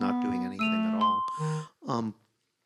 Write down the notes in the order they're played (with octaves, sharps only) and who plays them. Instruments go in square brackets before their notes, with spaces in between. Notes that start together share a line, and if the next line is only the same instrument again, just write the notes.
[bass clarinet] B3
[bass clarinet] A3 [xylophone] E6 D#7 F7
[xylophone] C6
[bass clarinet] D#3